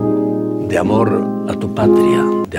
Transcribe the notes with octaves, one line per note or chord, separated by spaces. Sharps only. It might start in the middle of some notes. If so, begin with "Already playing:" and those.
Already playing: A#2 G3 C4 D#4 G#4
G#3 C4 G4
G#3 C4 F4 G#4